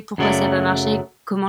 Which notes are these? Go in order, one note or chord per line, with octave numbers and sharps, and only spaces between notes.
F#2 C#3 F#3 A3 D5